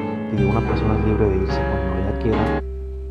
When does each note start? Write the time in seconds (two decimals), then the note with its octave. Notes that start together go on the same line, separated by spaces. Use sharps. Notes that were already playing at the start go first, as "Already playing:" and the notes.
Already playing: A2 E3 G#3 C#4
0.65 E2 D#3 G#3 B3 F#4
1.49 C#3 F#3 C#4
2.32 D#2 D#3 G#3 C#4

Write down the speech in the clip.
Que una persona es libre de irse cuando ella quiera,